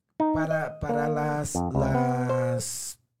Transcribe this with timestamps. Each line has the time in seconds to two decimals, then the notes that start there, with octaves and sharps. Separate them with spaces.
0.20 D#4
0.51 D#5
0.89 A#3
1.55 F2
1.75 C#2
1.95 B3
2.30 C5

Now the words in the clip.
para, para las, las